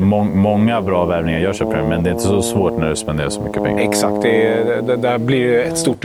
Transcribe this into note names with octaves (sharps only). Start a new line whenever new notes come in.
G2
G#2
A2
A#2
A2
G#2
G#2
A2
D#3
E3